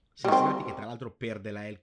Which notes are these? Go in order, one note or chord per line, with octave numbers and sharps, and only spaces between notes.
D#3 G3 C4